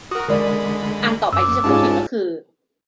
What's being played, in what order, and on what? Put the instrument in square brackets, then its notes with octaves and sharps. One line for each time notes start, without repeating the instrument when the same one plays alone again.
[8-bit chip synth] F#4 A#4 [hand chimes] D#6
[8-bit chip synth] D3 G#3 B5 [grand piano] A#4 D5
[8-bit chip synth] F#2 [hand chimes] D6 E6
[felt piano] G#2 F4 G#4 [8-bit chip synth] C#4 D4 A5